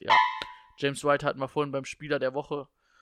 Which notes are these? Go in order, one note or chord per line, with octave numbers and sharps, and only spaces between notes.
A5 B5 C6 A#6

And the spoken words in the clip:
Ja. James White hatten wir vorhin beim Spieler der Woche.